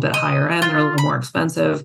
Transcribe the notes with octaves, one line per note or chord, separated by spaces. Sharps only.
D#5
F4
B5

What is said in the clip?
bit higher end. They're a little more expensive,